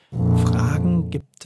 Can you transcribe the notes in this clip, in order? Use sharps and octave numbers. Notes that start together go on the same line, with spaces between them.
A#1 F2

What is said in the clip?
fragen, gibt